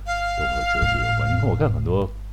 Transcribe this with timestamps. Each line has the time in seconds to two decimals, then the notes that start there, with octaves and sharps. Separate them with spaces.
0.06 F5
0.82 A2